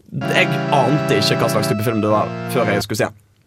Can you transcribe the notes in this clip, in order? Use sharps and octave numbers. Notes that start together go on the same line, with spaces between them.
C#3 E3 G3 F5
E5
E5
A#2 F3
C5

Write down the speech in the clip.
Jeg ante ikke hva slags type film det var før jeg skulle se den.